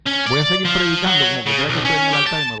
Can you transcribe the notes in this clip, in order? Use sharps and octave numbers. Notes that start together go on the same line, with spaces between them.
C#4
D5
F3
F#3
C#3
B1
C#4
G4
A5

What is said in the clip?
Voy a seguir predicando como que crea que estoy en el altar y me lo